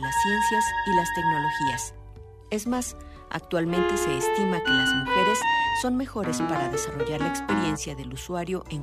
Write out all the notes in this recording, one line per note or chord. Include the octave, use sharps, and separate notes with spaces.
A#5 G#6
F4 G#4
A4
C4 F#6
B4
A#5
B2
E3
F4
A4
A#4
C#4
G#2